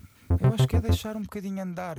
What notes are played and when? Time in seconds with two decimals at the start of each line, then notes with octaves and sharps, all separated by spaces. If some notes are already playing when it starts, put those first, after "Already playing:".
0.30 F2
0.44 C3
0.59 C3
0.73 F2
0.89 F2